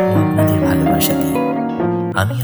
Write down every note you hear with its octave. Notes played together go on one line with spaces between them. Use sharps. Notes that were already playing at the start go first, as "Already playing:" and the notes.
Already playing: F#3 D5
D#3
D#3 D#5
C#4
D#3 F5
C#4
A#3
A#3
F3